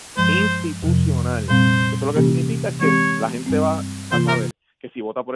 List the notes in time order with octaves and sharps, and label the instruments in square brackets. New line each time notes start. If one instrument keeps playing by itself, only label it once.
[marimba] G2 F3 G#3 [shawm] C5
[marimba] F2 C3 F3
[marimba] A#2 G3 C4 [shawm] C5
[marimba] C3 E3 A#3 C#4 G4
[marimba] E3 G#3 C4 G4 [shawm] C#5
[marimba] G2 G3 C4
[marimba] C3 E3 A#3 F4 [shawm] C5
[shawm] A#4